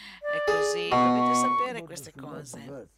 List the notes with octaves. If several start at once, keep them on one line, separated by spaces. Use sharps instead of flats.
D5
G#4
B2 C#6
C#6